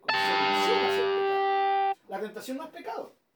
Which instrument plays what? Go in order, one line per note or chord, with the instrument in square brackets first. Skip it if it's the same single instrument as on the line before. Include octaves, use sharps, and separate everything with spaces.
[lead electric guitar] G4 A5